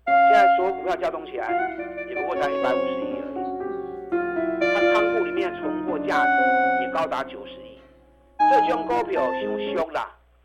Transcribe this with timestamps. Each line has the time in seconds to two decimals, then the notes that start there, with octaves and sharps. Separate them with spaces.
0.07 C#4 F5
0.59 F#4
0.83 F4
1.38 F#4
1.48 F4 F5
1.59 E4 F#5
1.78 F4 D5
1.97 D5
2.15 F#4 D5
2.35 C#4 C#5
2.62 C4
2.73 C#4
3.02 D4
3.11 C#4
3.36 F#4
3.60 G4
4.12 F4
4.36 E4
4.61 F4 D5
4.81 F4
4.99 F4
5.37 F4
5.63 D#4
5.88 D4
6.13 C#4 F#5
6.38 C4
6.63 C#4
8.40 D#4 G#5
8.57 D#4
8.66 E4
8.91 F4
9.15 C4 A5
9.41 G#3
9.67 C#4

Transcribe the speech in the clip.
现在所有股票加总起来，也不过才一百五十亿而已。嗯，它仓库里面的存货价值也高达九十亿，这种股票太俗啦，